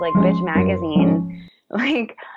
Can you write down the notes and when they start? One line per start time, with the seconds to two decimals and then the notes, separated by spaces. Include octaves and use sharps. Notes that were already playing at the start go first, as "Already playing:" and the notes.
Already playing: C6
0.15 F3 G#3 C#4
0.55 F#2
0.95 F3 G#3 C#4